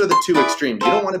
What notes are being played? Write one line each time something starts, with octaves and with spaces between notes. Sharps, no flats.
C6
E4 G#4 B4 D5
F4 A4 C5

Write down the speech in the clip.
are the two extremes. You don't want to